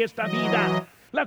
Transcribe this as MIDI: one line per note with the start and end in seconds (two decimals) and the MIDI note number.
0.20 0.78 52
0.20 0.78 54
0.20 0.78 75